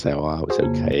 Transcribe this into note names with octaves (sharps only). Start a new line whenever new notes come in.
F#4 G#4 C5
F2 C#3 A#3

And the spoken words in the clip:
say oh it's okay